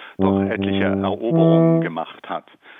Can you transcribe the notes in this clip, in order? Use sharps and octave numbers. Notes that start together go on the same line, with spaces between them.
G2
G2
E3